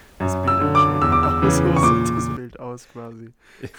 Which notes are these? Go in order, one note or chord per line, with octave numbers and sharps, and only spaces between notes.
F#2
E6
D3
D6
E2 E6
D6
E6
C#3 E3
C#6
A#2 D6